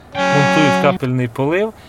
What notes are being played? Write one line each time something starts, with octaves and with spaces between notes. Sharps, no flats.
F#3 C#4 G5